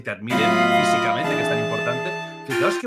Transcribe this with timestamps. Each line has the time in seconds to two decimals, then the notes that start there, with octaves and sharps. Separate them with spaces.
0.31 A2 F#3 B3 F4 D#5 F5 B5
1.24 E3 D4 G#4 A5
2.51 F4 G5 F6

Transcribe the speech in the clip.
te admiren físicamente, que es tan importante. Fijaos que